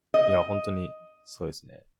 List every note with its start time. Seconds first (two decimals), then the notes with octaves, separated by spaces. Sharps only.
0.14 D#5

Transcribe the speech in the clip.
いや、本当に、そうですね。